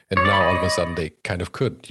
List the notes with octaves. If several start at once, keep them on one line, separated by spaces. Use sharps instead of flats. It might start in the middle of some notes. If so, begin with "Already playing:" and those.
C#5
D5
B5
D#5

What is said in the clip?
And now all of a sudden they kind of could.